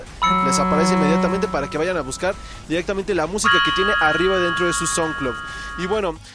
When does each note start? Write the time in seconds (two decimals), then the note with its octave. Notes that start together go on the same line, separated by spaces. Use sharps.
0.22 F#3 B5 E6 C#7
3.44 C#6 D#6 F6 G#6 A#6 F#7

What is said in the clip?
les aparece inmediatamente para que vayan a buscar directamente la música que tiene arriba dentro de su SoundCloud. Y bueno,